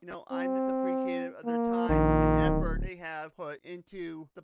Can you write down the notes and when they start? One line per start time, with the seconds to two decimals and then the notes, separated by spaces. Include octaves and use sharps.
0.32 C4
1.45 A#3
1.89 A#1 D#3
2.45 D1